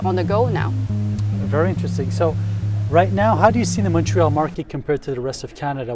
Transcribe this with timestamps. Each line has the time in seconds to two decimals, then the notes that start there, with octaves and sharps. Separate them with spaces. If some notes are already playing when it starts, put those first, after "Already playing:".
0.02 G#2 G3
0.24 F3
0.31 G#2
0.46 D#3
0.60 G#2
0.67 C4
0.89 G#2 G#3
1.18 G#2
1.32 G3
1.46 G#2
1.66 G3
1.76 G#2 F3
2.05 G#2
2.33 G#2
2.62 G#2
2.91 G#2
3.20 G#2
3.49 G#2 F3
3.57 G3
3.64 F3
3.78 G#2
4.07 G#2